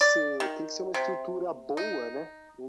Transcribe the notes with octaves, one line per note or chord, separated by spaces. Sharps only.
D5
D#3
C3
D#4